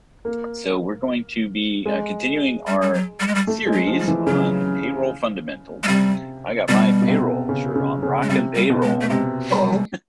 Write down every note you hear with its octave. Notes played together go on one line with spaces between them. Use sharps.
A#3
G#3
G3
G3
F#3
G3
G#3
G3
A3
G#3
F#3
F3
G3
E3
C#3 F#3
G#3
C3 G3
B2 G3
B2
C3
C#3
C#3
C#3
G#3
C3 G3
G3
B2
G#3
A3
C3 G#3
G3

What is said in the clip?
So we're going to be uh, continuing our series on payroll fundamentals. I got my payroll shirt on, rockin' payroll. Cool.